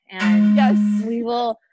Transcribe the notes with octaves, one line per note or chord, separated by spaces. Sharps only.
G#3